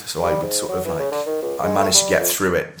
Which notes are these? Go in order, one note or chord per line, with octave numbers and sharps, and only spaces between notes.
G3
G#2
F#3
E3
C#3
D3
D#3
C#2
G#3
A3
G3
F2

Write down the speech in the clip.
So I would sort of like I managed to get through it.